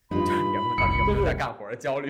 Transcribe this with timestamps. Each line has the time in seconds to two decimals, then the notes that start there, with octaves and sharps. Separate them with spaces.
0.11 G2 D#4 F4 B5
0.78 F#1 C2 C#7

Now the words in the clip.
就是员工到底有没有在干活的焦虑？